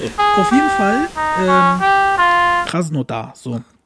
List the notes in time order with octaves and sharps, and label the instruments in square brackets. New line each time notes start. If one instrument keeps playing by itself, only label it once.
[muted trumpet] G#4
G4
D#4
C#4
G4
F4